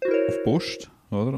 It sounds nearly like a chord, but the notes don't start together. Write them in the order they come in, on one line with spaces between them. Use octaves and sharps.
C5 F#4 E4 A#4 C#5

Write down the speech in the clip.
auf Post, oder?